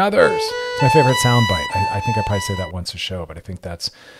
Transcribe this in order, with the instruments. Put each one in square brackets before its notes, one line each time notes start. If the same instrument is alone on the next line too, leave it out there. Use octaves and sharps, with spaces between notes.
[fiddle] A4
B4
A5
B5
A5
A5
B5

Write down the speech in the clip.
others. It's my favorite soundbite. I, I think I probably say that once a show, but I think that's